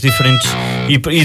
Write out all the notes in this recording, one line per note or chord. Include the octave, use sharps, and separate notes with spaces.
E5
B1